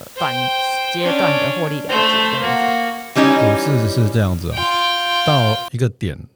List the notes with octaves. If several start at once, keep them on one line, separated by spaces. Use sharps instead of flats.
C5 G5
C#4 D4
A3 C5
A#3 F#4
E3 G3 C#4 D#4
F4 G5